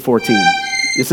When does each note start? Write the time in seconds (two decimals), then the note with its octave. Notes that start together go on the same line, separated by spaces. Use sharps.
0.16 G5
0.59 C7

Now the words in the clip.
14. This